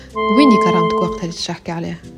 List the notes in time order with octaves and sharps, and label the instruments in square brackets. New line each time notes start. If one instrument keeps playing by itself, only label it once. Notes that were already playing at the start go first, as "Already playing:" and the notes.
[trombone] A3 [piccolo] C6